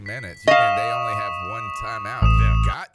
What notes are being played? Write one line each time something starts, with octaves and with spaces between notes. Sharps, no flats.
B6
D#5 F5 C#6 D#6 E7
A1 D#6 E7